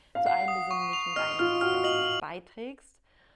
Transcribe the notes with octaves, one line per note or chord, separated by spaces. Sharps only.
F5
F#5 C7
D#6
C#6
F7
D#5 F6
F4 F6
F#4 F6
D#5 F#7